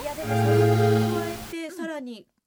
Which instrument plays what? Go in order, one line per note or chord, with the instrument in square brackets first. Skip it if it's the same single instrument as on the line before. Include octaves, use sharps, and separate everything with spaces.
[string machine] A2 G#4 F5 G5